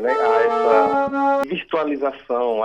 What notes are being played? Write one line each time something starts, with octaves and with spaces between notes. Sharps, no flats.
A4
A#3
A4
C#4
C#4
C#4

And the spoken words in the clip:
né, a essa virtualização,